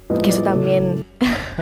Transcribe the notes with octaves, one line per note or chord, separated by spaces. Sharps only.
A2 F3 G#3 B3 D#5
D5
C#3 E3 A3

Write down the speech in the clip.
que eso también